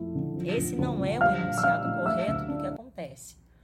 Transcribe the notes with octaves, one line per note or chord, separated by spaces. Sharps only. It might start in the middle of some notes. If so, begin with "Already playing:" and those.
Already playing: F2 A3 E4
D3
F3
D2
D2
D3
G3 F5 F6
A#1
E6
D4 F5 F6
A2
A3 E5 E6
D2
D4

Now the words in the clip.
esse não é um enunciado correto do que acontece.